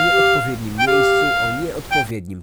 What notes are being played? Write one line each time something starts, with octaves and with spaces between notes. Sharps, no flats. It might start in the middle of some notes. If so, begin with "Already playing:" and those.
Already playing: F5
G4
G5
G4 F5
G5